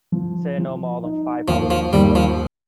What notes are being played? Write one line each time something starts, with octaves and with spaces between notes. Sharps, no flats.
F3
F3
D#4
D#2 F3
F3
D#2 G3
F3